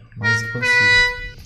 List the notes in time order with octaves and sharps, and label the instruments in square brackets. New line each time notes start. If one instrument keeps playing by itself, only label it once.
[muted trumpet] A#4
B4